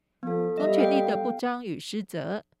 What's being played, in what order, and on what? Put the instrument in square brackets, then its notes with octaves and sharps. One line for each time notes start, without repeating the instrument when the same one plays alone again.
[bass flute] F3 [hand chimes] B3 A4
[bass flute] G3 [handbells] D#5 E5
[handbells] F5 G5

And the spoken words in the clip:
公权力的不彰与失责，